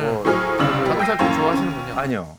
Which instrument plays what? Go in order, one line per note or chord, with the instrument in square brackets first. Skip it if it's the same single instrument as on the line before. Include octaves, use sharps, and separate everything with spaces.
[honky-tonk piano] A2 F3 F#3 G#4 F6
G1 C2 G2 C#3 E6 F#7
G3
G5 E6 G6 A#6 C7 D#7
F#2 A2 A#3 C#4
D#2 C#4